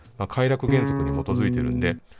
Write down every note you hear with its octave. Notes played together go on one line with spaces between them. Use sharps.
C#3
B2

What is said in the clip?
まあ、快楽原則に基づいてるんで、